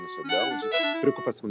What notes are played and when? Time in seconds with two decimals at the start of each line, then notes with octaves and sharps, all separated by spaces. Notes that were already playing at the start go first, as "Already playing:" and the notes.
Already playing: F#4
0.24 C#4
0.29 D4 F#5
0.39 E4
0.50 D4
0.62 A4
0.72 B4 E5
0.79 E4
0.83 D4
0.94 E4
1.04 F#4
1.16 F#4